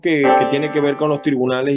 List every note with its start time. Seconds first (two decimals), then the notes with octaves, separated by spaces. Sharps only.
0.24 C4 D4 G4 A4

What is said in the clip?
que, que tiene que ver con los tribunales